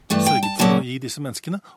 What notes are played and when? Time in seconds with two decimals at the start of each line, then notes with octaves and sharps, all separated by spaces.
0.10 G2 E3 A3 A5
0.26 G5
0.43 A5
0.59 A#2 F#3 A#3 C#4 A5